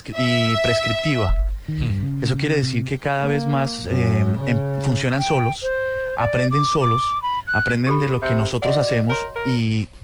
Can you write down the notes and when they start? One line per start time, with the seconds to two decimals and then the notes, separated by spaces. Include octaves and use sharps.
0.16 E5
1.68 D#3
1.89 G2
2.03 C#3
2.63 C3
3.20 A#3
3.86 F#2
4.37 C#3
5.19 G5
5.62 C5
6.19 D5
6.51 D6
6.82 D6
7.22 B5
7.47 F#6
7.87 G4 A4 B5
8.22 C3
8.62 F#4 D5 D#5 F#5
9.10 A#4 C#5 C6
9.36 A#4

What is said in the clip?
y prescriptiva. Eso quiere decir que cada vez más eh, em- funcionan solos, aprenden solos, aprenden de lo que nosotros hacemos y